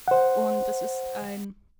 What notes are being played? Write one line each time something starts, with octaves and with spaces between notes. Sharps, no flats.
C5 F#5